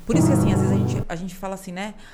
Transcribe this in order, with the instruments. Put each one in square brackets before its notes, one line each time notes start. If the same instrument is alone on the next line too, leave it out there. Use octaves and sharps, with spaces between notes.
[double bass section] G1 B2 [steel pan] E3 D#4